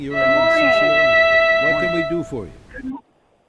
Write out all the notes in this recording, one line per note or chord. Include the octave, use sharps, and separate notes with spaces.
E5 B6